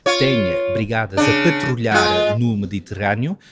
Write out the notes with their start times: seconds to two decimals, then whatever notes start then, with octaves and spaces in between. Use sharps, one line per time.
0.06 F4 C#5
1.17 C#3 D4
1.91 G#3 F4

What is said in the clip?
tenha brigadas a patrulhar no Mediterrâneo